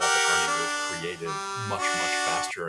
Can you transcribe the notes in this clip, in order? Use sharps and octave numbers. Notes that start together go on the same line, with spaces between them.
G4 A#4 F#5
D4
G3
D4 F#4